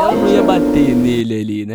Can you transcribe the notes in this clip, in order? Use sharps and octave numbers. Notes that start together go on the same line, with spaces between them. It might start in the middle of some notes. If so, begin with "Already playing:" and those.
E2 A#3 C#4 D4 F4 A4 A#4 C5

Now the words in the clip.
E ela não ia bater nele ali, né?